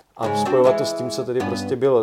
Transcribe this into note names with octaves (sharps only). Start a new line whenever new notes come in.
G#2 C#3 G#3
C4 D4 F#4
E3 G#3 E4
G2 B3 C#4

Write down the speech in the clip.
a spojovat to s tím, co tedy prostě bylo.